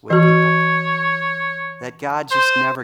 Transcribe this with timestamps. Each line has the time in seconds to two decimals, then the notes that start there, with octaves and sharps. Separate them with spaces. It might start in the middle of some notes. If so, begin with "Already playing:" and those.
0.10 E3 F#4 C#5
2.31 C5